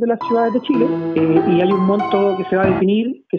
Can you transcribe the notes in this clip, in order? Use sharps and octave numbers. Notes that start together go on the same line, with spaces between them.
B5
E3
A1
G4
C6
F#5
B1